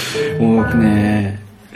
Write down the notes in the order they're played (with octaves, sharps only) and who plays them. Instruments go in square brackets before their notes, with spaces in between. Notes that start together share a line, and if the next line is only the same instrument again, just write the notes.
[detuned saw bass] D#3 [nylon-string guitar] A4
[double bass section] D#2 A2 C3 [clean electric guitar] B3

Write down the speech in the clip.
もうね、